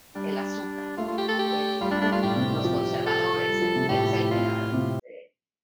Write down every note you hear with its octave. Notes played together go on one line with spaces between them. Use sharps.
G3 D4
A3 F4
F4
G4
A4
G4
G3 F4
G3 D4
A3 D4
G3 F4
A2 G4
C3
F3
A4
G3
F3
C3
A2 G4
F4
C3